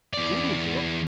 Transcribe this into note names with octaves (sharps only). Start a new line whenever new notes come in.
E2 D5